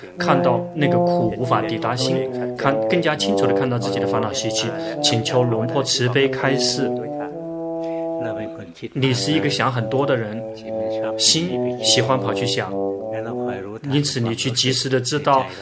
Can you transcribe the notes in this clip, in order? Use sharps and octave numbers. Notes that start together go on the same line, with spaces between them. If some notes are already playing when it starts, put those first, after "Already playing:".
F3
F3
E3
C3
B2
A2
G2
G2
A2
E3
D3
E3
E3
C3
B2
B2
D3
E3
G2
A2
A2
A2
B2
A2
G2
G2
A2
B2